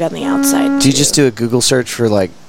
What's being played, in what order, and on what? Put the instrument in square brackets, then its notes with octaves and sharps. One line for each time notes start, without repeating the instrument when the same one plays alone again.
[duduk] C#4